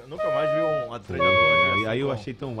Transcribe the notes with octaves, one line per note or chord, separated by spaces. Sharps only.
D#5
C#5 C#6